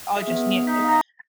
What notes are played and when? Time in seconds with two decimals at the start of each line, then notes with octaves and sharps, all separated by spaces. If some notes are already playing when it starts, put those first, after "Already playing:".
0.16 G#4 E5
0.27 B3
0.67 D#4 B6
0.84 F5 A#5 A#6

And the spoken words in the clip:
I just knew.